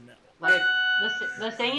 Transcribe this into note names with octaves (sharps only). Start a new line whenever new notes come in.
F#5